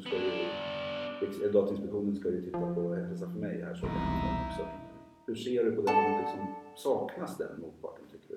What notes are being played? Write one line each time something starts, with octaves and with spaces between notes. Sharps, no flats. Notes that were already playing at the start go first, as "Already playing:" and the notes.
B3 D4
F3
E1 C2 D#4 E4
D4 A4 F#5 A5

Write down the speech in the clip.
ska ju eh, Datainspektionen ska ju titta på Hälsa för mig här såg jag häromdagen också. Hur ser du på den, liksom, saknas den motparten tycker